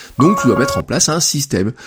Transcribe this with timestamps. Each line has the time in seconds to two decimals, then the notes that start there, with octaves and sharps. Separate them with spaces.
0.19 C#5 C#6
0.38 F6
0.56 F6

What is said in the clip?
Donc tu dois mettre en place un système.